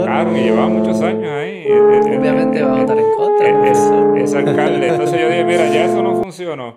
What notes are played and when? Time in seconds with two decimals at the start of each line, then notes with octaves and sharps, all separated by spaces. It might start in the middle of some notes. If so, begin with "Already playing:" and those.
Already playing: A2 F3 A3
0.16 B4
0.47 A4
0.77 A4
1.66 D3 A3 G#4
2.11 C4
2.56 C4
2.86 A4
3.16 G#4
3.46 D3 G#3
4.36 F4
5.26 B2 A3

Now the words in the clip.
sacaron y llevaba muchos años ahí. Eh, eh, Obviamente eh, va a votar en contra, eh, profesor. Es, ese alcalde. Entonces yo dije, mira, ya eso no funcionó.